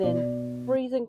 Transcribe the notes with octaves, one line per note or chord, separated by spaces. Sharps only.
B2 D5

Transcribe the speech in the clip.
then freezing